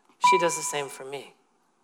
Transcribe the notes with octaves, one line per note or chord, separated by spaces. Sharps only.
B5 D7